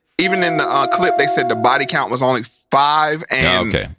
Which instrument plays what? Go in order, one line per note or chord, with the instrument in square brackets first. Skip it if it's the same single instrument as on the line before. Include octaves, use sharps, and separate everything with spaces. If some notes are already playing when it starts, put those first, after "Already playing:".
[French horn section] E4 F#4 [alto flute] F5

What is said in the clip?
even in the uh, clip, they said the body count was only five, and okay,